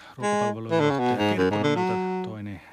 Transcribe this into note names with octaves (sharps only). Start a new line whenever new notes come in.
G#3
E3
D3
C#3
B2
G#2
F#2
G#2
D3
F#3